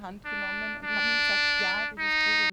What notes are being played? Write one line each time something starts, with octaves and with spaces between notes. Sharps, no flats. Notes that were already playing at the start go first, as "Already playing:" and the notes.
D4
D4
D#4